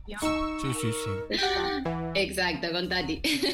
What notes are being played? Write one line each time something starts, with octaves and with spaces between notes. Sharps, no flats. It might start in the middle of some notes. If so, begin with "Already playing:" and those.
D#4 C#6 E6
A#4
G4 F#5 G5
E3 F#5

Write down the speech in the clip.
Sí, sí, sí. Exacto. Exacto, con Tati.